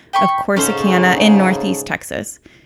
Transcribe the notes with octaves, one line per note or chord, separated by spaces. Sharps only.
G5 B5 C#6
G#2 C#3 C#4 A4 C5